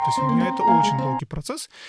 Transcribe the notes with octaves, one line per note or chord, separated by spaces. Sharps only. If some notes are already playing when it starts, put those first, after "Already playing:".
Already playing: G5 A#5 C6
C4
A#3
C4
A#5
A#3 F5 G#5
G#3
C4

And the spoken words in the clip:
То есть у меня это очень долгий процесс.